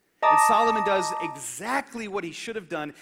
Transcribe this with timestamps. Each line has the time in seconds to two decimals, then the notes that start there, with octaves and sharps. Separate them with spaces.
0.23 D#5 A5 A#5 D6 D#6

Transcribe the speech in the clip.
And Solomon does exactly what he should have done.